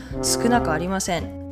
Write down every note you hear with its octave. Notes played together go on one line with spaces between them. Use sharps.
C3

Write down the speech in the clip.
少なくありません。